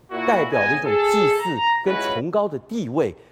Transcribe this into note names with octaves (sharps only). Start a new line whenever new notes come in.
A#2 E4 F#4
E2 A2 B3 D#5 G#5
G#4 A4
A#5
C#2 C#4 E4 F#4 B4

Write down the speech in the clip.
代表的一种祭祀跟崇高的地位，